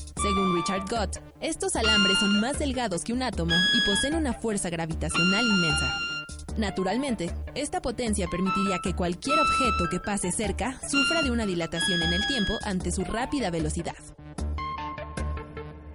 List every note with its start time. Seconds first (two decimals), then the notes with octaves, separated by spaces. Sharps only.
0.19 D6
1.84 F6
3.49 G#6
5.15 F6
8.47 E6
9.29 E6
10.95 F6
11.77 G#6